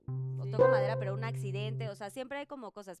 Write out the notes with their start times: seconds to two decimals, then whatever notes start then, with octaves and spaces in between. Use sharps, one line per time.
0.08 C3
0.59 B4 C5